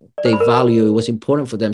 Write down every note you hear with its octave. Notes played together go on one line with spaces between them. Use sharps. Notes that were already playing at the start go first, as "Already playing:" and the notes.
D5
C5
B5
A#4